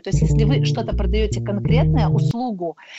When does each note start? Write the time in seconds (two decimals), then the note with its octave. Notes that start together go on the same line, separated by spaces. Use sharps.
0.13 A#1 D3
0.21 D#3
0.30 D3
0.53 A#2
0.92 A#1
1.31 A#2
1.65 D3
1.70 E1 D#3
2.11 C3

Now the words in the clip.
То есть если вы что-то продаете конкретное, услугу